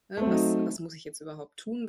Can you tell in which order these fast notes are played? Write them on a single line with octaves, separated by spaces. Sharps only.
A3 C4 F#3 D#4